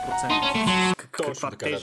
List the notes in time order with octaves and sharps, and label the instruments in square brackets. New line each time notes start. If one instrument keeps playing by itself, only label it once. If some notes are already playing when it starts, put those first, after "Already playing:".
Already playing: [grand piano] F#5
F#5 A#5
[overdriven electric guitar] D#4 [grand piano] A5 C6
[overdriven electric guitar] C#4
A3
[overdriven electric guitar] F#3 [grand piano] A5 C6